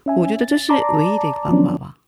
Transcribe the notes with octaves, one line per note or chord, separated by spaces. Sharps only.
C#4 E5 G#5
A6
D5 A5 A#5 C6 D6
F3 F#3 B3 C#4 D4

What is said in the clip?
我觉得这是唯一的一个方法吧。